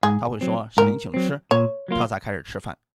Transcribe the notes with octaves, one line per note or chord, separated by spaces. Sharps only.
G#2 G#4
F#3 C4
G#2 A#4
F#3 C4
A#2 C#5
F#3 A#3 F4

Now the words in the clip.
他会说：“圣灵，请吃。”他才开始吃饭。